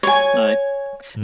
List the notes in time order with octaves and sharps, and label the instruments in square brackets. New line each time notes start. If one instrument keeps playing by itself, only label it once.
[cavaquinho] C#5 G#5